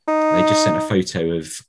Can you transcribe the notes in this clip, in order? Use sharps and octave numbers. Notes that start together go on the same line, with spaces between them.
D#4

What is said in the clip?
They just sent a photo of